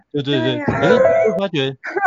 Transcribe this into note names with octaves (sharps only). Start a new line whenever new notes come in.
C#5
B4
C5
E5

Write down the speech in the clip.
对对对，可是就发觉